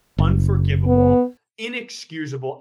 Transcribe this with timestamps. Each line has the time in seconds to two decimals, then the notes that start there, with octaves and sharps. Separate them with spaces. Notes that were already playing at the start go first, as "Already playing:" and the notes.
0.18 F#1
0.87 B3